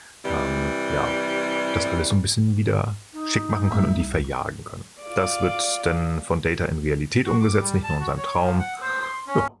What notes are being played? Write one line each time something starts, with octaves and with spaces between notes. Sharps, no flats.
C3 E3 G3
D#4
C2 G3 A3 C4 E5
F4 D5
F#4
D6
G3
A5
F#4
C#5
F3
F#5
C5
C6
C#4